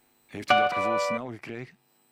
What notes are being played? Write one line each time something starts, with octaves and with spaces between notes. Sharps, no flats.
D5 F#5
B4 D5